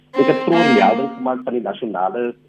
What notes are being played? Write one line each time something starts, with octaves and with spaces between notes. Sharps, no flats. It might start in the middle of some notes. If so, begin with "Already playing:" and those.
C4
A#3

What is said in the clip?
Ek het vroeër melding gemaak van die nasionale